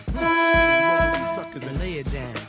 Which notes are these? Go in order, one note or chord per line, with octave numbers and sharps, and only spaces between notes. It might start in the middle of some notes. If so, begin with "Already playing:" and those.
E4